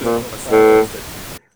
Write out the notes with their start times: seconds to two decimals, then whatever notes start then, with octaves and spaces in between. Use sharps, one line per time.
0.03 A#2
0.51 A2